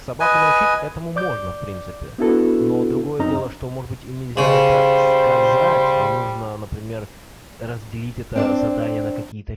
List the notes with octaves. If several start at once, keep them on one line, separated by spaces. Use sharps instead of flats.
B4 D#5 G#5
D5 D6 G6
B3 D4 E4 F#4 A4 B4
F#2 C4 C#4 D#4 D#5 A#5
C#3 G3 C5
C4 D4 D5